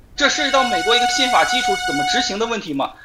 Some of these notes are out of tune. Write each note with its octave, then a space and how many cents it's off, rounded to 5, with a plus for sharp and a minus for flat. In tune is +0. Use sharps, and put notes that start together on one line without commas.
F#5 -15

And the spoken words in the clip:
这涉及到美国一个宪法基础怎么执行的问题嘛。